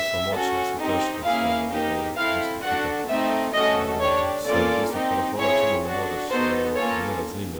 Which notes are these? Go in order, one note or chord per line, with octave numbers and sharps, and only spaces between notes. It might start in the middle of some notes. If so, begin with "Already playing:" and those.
Already playing: E5
C#4 F#4 A4
C4 D#4 G4
A#3 C#4 E4 G#4 F5
A#3 D#4 G4
C4 E4 A4 F5
D4 F#4 A4 F#5
A3 C4 D#4 E5
A3 C#4 F#4 A4 D#5
D4 G4 C#5
A#3 C#4 F4 A4 D5
C4 D#4 G4
C4 E4 G#4 C#5
D4 F#4 A4
B3 D#4 F#4 A4 C5
A#3 C#4 F4 A4 C#5